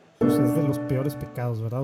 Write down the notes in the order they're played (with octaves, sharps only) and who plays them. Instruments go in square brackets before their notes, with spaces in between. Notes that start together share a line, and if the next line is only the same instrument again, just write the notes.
[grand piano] B2 A3 D4 A4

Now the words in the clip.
pues es de los peores pecados, ¿verdad?